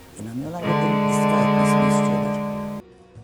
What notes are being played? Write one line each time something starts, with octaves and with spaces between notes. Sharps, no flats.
D3 G#3